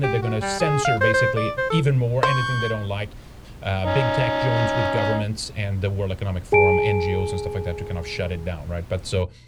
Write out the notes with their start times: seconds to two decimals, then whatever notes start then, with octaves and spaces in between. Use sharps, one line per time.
0.03 G4
0.22 F#4
0.41 G3
0.60 G#4
0.85 F5
1.01 C5
1.14 C5
1.37 D5
1.57 C5
1.70 A4
2.23 C5 C#6 G6
3.84 C#4 D#4
6.52 G#4 G#5 A5 D7